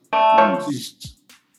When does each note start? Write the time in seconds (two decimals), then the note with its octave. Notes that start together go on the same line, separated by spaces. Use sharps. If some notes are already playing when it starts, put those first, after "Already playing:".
0.13 A3 D5
0.38 F3 C#5